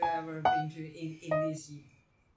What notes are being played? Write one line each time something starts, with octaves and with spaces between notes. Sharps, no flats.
G#5
F#5
D#5